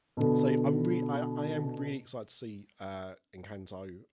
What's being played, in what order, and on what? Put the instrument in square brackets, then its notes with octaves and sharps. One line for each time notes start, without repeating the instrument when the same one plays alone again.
[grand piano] B2 D3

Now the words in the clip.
so I'm re- I, I am really excited to see uh, Encanto.